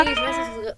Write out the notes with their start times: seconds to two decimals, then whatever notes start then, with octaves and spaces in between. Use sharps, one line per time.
0.07 A#4
0.17 D#5
0.27 E4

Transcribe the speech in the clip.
Okay, ich weiß, du